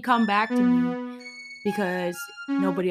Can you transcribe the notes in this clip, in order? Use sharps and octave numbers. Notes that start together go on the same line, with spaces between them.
A6
B3
C#7
G#5
F6
C#4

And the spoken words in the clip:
come back to me because nobody